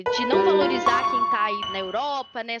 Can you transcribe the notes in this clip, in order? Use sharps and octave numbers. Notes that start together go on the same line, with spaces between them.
B4
G3
F4
C#6
F#7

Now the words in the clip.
É, de não valorizar quem tá aí na Europa, né?